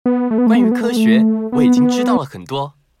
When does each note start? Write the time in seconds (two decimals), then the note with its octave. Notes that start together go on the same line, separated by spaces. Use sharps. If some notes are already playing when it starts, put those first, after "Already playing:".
0.06 B3
0.31 A3
0.38 B3
0.47 A3
0.55 B3
0.64 A3
0.71 B3
0.81 A3
0.89 B3
0.97 A3
1.52 B3
1.77 B3